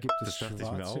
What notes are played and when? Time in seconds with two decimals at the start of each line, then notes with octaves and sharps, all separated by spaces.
0.09 E5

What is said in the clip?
gibt es Das schwarze.